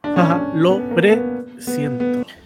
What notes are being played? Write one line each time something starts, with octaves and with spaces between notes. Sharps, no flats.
D4
C#4
D4
B3
A#3
B3
B3
B3